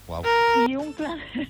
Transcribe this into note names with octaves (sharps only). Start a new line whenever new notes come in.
A#4